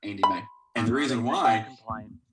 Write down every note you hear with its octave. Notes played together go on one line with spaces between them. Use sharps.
B5
G5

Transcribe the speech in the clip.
Andy May, and the reason why